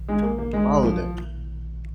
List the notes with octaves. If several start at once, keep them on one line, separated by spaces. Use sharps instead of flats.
G#3
A#3
A#3
G#3
F3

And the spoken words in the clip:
Follow them."